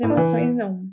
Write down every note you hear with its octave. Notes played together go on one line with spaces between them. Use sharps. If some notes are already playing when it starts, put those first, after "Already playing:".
A2
D4
E3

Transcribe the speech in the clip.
emoções, não.